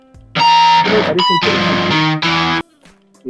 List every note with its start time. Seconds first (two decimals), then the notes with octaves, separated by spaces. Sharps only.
0.37 E2 A#5
0.85 B1 F#2
1.19 B5
1.43 G2 F3
1.91 D#3
2.23 E2 E3